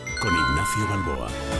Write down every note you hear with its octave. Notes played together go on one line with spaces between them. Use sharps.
C7
F#6
C6
F6